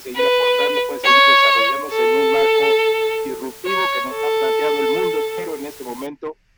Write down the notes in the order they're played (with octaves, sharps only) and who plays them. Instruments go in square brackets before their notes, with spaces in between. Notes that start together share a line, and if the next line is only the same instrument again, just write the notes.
[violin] B4
C#5
A4
C#5
A4